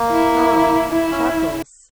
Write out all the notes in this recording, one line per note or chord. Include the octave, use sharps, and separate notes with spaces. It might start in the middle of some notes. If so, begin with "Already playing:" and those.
Already playing: A#3
E4
E4
C#4